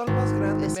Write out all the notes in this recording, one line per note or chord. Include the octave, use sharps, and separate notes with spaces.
G#1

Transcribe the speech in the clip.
al más grande. Ese.